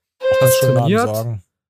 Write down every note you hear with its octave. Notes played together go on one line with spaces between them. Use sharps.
C5